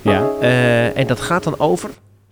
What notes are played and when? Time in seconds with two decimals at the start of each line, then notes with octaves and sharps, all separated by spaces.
0.06 C#4 D#4 G#4 C#5 D#5 E5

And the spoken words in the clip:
Ja. Eh, en dat gaat dan over